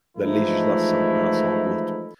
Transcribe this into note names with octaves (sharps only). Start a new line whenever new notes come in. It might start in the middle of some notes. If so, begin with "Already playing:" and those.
E3 F3 G#3 A3 D#4 E4